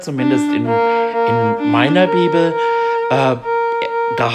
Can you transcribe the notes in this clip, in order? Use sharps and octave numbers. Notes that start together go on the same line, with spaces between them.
D4
A#3
A#3
D4
A#4
A#4
A#4
A#4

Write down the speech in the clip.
zumindest in, in meiner Bibel, äh, da